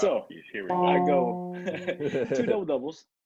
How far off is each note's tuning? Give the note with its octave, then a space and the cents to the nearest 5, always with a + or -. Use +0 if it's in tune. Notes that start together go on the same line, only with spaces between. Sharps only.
F3 +40